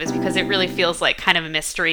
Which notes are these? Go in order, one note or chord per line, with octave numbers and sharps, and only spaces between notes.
C3 G3 B3 D#4 E4